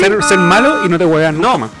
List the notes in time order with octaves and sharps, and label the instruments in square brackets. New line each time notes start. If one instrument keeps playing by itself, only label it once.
[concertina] D4 D#6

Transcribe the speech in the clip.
Ser, ser malo y no te juegan no, más.